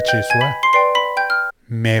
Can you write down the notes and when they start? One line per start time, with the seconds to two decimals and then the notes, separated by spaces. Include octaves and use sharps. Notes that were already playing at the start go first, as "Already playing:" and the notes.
Already playing: B4 D#5
0.08 G5 G6
0.30 G#5 G#6
0.41 B5 B6
0.63 C6 C7
0.73 B4 D5 G5 C6 C7
0.95 B5 B6
1.17 G5 G6
1.30 F6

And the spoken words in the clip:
de chez soi. Mais